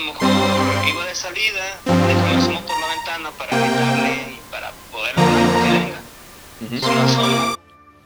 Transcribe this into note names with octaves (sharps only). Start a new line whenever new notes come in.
G2 G3 C4 C6
G2 F3 C4
A#5
C3 A#3 G5
F2 D3 F3 A#3 A#5
C3 A#3 C6
D6